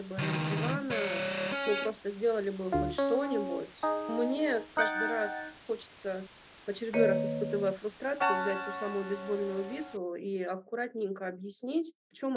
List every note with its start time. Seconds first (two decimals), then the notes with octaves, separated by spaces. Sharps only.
0.18 C#2 D#3
0.90 G3 C#5
1.52 C#4
2.72 D2 F4
2.98 C#4
3.83 D#4 G#4
4.77 D#4 F#5 G5 A6
6.93 D#3 A#3 B4 C#5 D#5
8.20 C#4 F#5 A5